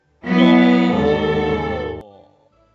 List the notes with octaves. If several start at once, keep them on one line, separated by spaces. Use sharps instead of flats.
F#3 B3 E4
D#2 G#2 A4